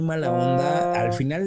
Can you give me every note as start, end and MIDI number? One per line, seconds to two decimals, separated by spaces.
0.23 1.15 53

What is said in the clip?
mala onda. Al final